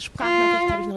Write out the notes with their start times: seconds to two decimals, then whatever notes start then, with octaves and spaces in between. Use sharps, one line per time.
0.21 F4